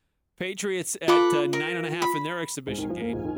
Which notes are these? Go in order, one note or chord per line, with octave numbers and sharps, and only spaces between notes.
F4 A4 B4 D6
A#4
B5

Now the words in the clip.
Patriots at uh, nine and a half in their exhibition game.